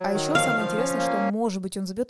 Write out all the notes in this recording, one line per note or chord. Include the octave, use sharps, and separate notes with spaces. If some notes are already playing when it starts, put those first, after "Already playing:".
Already playing: F#3
D#3
F3 F5
F3
C#4
A#3